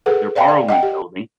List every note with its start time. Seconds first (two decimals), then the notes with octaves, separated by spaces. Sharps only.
0.06 G#4 A4 B4 F#5
0.35 C5 D5 F5 G5 G#5
0.48 D5
0.69 D#5 F#5 G5
0.83 G4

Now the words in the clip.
their parliament building.